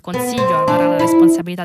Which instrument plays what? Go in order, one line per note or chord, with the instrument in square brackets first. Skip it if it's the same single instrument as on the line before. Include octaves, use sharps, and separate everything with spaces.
[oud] B3
C4
D4
E4